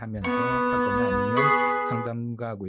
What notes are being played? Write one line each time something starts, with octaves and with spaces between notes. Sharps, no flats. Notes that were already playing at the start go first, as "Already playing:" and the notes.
B3 C#6
G#4 B4 C#6